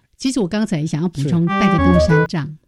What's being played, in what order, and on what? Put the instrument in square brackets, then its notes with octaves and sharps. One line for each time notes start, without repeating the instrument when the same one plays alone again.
[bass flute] G3 [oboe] G4
[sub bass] E2 [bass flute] C#4 [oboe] C#5
[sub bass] D#2 [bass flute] D#5
[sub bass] D#3 [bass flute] A4 [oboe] B4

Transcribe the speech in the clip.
其实我刚才想要补充，带个登山杖